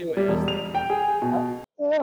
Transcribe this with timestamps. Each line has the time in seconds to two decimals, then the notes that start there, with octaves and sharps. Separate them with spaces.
0.17 G3
0.28 E1
0.48 F7
0.75 G5
0.90 G#4
1.22 B2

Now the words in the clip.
que... mestre. É,